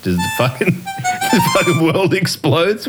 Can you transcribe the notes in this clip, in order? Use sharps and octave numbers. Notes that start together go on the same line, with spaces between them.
A5
G5
F#5
G5
A5
A#5
C6
D6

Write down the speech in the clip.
Does the fucking the fucking world explodes?